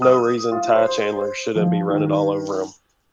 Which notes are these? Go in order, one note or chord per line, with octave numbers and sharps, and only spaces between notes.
D#6
F4
C5
F3
D#3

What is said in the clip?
no reason Ty Chandler shouldn't be running all over them.